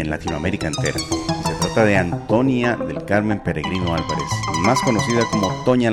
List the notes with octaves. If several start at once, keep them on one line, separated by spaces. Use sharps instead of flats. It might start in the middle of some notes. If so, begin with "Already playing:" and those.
Already playing: C3
E2
G3 A#5
E2
E2 E6
C3 D#6
D6
E2 C#6
E2 C6
E3 G#5
E3 A5
E3 A#5
C3
C3
C3
A2
A2
C4
C4
E3
E3
C4
E3
G3 B5
C6
A2
B5
C4 C6
B5
E3 C6
A2 B5
G3 C6
B5
G3 C6
B5
G3 C6
C#3 B5
C6
E3 B5
E3 C6
B5
C#3